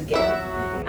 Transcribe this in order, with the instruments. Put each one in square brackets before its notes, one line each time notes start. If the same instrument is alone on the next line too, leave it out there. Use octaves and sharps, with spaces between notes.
[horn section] F#3 F#4 [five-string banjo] E4 E5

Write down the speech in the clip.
give. Mhm.